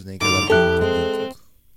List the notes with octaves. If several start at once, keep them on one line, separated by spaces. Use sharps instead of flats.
G#2 D3 D6 F7
F2 E4 G4 A4 F#6
G#3 C4